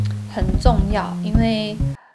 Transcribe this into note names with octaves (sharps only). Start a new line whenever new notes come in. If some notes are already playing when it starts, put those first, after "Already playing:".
Already playing: G#2
C#3
F3
D#3
D#3
D#3
F3
C#3
D#3
C#3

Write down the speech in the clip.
很重要，因为